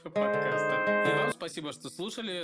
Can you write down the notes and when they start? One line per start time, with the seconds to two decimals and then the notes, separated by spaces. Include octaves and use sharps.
0.15 G#3 C5
0.34 D3
0.52 D#4
0.69 C4
0.87 G#3
1.05 D3